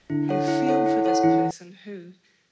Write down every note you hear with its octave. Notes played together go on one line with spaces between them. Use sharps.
D3 E4
A4 C#5 F#5
E4
A4 C#5 F#5
E4
A4 C#5 F#5
E3 E4